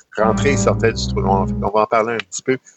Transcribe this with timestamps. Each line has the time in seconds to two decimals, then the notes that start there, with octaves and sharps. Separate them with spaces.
0.24 A1 G#2 G3
0.91 C2 B2
1.25 G#3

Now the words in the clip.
rentraient et sortaient du trou noir. Qu'on va en parler un petit peu